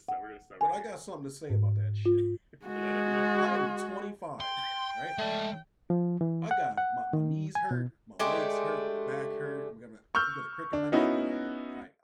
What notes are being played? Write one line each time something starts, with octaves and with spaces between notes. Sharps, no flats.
F#5
G#5
G#2
F4
G#3 F#4
G5 C6
G#3 A3 D5
F3
E3
F#5
F#5
D#3
G#5
B2
G#3 A3 D4 G4
C#6 E6 F6 G6
D4
B3 C#4 D#4 E4 F#4